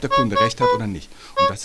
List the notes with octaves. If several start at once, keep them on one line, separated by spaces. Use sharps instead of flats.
C#5
C#5
B4
C#5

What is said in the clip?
der Kunde recht hat oder nicht. Und das